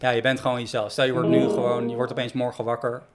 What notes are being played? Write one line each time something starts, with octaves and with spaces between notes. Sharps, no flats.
E3
G#3
G3
A#3